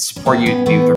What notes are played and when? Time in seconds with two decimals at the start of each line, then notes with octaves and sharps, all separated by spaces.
0.16 C#4
0.25 A2 A#3 C4
0.46 B3 C#4
0.66 E3 A3 B3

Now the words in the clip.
support you to be with your